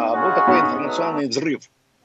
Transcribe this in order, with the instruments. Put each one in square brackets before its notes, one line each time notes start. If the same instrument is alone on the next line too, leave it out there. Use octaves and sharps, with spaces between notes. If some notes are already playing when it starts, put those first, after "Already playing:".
Already playing: [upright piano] B3 D#4
[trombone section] C#3 G#3 C#4 F#4
[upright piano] B3 D#4
[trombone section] B2 F#3 A3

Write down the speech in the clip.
был такой информационный взрыв.